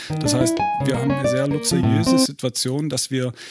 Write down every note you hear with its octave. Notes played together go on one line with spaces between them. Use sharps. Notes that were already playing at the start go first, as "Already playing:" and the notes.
D#3
D4
E4
G#5
C#3
A#3
C#4
D5
A#3
F3
A2
C4